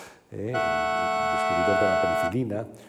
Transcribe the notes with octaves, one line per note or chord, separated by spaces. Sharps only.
A3 E5 F#5 F#6